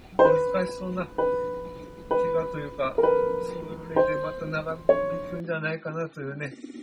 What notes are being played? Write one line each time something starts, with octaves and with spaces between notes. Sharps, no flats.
C5
B4
B4
B4
A#4
B4
C5
C#5